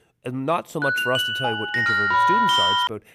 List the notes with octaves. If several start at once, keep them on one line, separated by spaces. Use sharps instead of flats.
F#6
F7
F#7
G#5
A#6
F6
B5
G7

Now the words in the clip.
and not so much for us to tell you what introverted students are, it's about